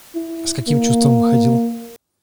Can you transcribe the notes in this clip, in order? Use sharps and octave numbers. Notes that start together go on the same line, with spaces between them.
E4
A#3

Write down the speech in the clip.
С каким чувством выходил?